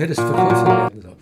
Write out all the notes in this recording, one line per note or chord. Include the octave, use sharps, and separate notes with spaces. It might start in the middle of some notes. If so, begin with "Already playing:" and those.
A#2
F#3 A#3
A#2
F#3 A#3